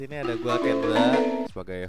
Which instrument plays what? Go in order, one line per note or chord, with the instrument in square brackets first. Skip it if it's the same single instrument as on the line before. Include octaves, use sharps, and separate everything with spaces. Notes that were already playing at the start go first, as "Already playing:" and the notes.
[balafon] E4 F4
E4 F4 D5 E5 C#6
C#4 A4 C5
D#4 A#4
B3 C4 D5 A5 A#5
A4 B4 D5 E5 A#5